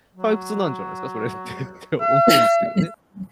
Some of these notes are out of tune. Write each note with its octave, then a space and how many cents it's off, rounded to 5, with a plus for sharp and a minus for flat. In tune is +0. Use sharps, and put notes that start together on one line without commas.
F#3 +5
E5 +45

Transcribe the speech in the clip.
退屈なんじゃないですか、それってって思うんですよね。